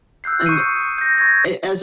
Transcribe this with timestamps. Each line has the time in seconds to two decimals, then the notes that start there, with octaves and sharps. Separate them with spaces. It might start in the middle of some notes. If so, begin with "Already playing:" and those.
0.24 E6 F#6 G6 C7
0.46 C#6 D#6 G6 C7 C#7 D#7
0.98 G6 A#6
1.18 C#6 G6 G#6 A#6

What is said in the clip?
and as